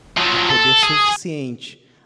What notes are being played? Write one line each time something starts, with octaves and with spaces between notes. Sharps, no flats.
F3 F#3
A4
G#4